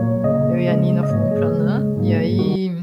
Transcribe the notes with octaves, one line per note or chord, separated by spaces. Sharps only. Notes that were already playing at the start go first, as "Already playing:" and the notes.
Already playing: A#2 F#3 A#3 C#5
C#3 A#3 D#5
C#3 G#3
D#5
G#2 F#3 A#3 C#5
G#4
C#3 G#3
G#2 F#3 A#3
D#3 F#4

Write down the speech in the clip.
eu e a Nina fomos para a NAN, e aí.